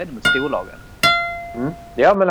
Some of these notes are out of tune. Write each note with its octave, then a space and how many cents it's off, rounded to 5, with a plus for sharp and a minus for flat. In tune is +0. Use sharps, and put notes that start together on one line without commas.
F5 +40
F5 -25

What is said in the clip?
är det mot storlagen. Mm. Ja men